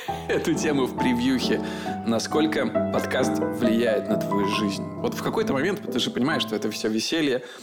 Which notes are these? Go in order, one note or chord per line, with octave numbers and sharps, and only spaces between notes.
E2 G5
D#3 F#3 A3
E2 A5
D#3 F#3 A3
G2 F#5
D#3 A3 F#5
G2 E5
C5
D#3 A3 G4
B4
G2 D#5
E5
E3 A3 E5
B5
B5
G2 C6
E3 A3
A2
G3 B3
A2 C6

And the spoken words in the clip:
эту тему в превьюхе, насколько подкаст влияет на твою жизнь? Вот в какой-то момент ты же понимаешь, что это все веселье